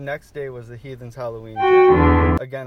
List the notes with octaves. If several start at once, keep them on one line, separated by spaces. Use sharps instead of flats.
F#4 G5
E2 D3